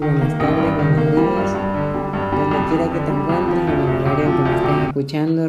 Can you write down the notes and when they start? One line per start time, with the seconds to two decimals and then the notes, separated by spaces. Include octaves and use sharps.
0.02 D#3
0.21 A#3
0.40 A1
0.58 G2
0.79 D#3
0.97 A#3
1.17 G3
1.37 G2
1.55 G2
1.74 D3
1.94 G3
2.13 G2
2.32 G3
2.51 F2
2.71 F2
2.91 D3
3.10 G3
3.29 F2
3.48 F3
3.67 D2
3.87 D2
4.05 C3
4.25 F3
4.45 D2
4.64 C3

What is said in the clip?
buenas tardes, buenos días. Donde quiera que te encuentres en el horario en que me estés escuchando,